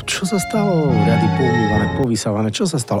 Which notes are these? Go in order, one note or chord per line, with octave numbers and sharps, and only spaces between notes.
F5
E3
G2 A#3 C#4 F#5 G#5 A5
A4 G#5 A#6
A1 F2 B2